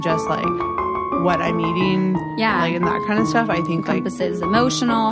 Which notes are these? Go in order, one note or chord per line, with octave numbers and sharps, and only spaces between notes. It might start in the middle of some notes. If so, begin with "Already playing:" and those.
Already playing: C#4 A5 C#6
A3 D6
C#6
F3 D6
C#6
F#4 C6
C#6
C#4 D6
C#6
A3 C#6
C6
D#3 B5
D#3 A#5
B3 B5
G#3 C6
D#3 C#6
D#3 C#6
B3
G#3
C#6
D#3 D6
C#4 C#6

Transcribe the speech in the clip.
just like what I'm eating, Yeah. like and that kind of stuff. I think like Encompasses emotional